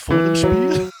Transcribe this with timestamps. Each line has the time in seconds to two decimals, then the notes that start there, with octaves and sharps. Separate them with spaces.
0.10 E3
0.43 F#3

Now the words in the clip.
vor dem Spiel.